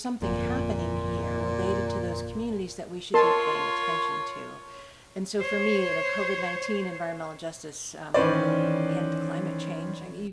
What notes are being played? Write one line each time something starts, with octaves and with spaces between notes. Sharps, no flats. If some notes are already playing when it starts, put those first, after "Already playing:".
G1 F2 A#2
F4 A#4 C#5 A5 C6
C5 C#5
D#3 E3 C#4 B4 C5 D5